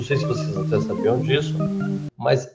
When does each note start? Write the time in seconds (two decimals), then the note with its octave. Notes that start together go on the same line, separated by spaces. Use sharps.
0.11 D#3 C5
0.23 D5
0.35 D#3 D#5
0.56 D#3 D5
0.77 A3 C5
0.92 C5
0.98 C4 A#4
1.18 D#3
1.28 G4
1.39 D#3
1.60 G3 D#5
1.80 D3 F5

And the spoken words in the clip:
sei se vocês até sabiam disso, mas